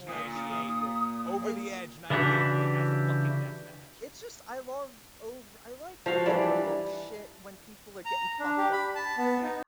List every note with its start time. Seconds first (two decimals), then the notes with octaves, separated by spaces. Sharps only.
0.08 A#2 D#6
2.10 C#3 E3 D4 F#4 G4
6.06 F3 F#4 F5
6.26 E3 G3 D4 D5
8.06 A#5
8.40 D4
8.58 G4
8.72 B5
8.95 A5
9.17 B3
9.43 D#4